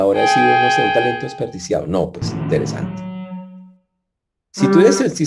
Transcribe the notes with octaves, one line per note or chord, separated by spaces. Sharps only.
G#4 G5
A2 D#3 F3 C#4
F#3
G3